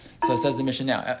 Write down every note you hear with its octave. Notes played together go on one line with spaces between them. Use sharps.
E4 A#5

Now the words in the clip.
So it says the Mishnah now.